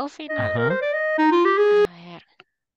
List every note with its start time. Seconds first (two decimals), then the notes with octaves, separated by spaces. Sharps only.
0.29 D#5
0.57 A#4
0.70 C5
0.82 D5
0.93 D#5
1.18 D#4
1.31 F4
1.45 G4
1.58 G#4